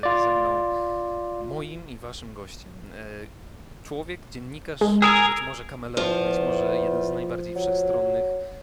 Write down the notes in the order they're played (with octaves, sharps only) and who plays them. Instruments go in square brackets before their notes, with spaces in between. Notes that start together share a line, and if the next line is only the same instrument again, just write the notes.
[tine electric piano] F4 D5
[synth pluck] G#3
[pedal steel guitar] G#4 A#4 G#5 [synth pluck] D#6 E6
[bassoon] E2 [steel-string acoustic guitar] F3
[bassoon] F#3